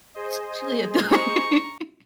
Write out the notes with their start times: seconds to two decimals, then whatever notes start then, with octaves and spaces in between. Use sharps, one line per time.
0.14 G#4 C5 D#5
1.07 A#5 C#6